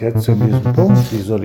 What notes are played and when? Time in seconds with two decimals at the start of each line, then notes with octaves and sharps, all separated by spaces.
0.15 A2
0.28 A#2
0.40 B2
0.52 C3
0.65 B2
0.77 A#2
0.89 B2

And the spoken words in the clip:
jetzt in diesem Punkt? Wie soll